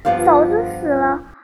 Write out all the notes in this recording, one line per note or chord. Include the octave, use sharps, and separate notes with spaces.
G2 F3 B3 F4 G4 F5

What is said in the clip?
嫂子死了，